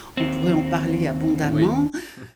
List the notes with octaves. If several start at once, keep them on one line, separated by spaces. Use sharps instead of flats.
D#2 C4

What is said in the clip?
on pourrait en parler abondamment.